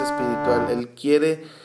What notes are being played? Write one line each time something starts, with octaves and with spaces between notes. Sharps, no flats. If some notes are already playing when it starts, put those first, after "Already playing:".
Already playing: D4
D3
F#2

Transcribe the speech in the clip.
espiritual, Él quiere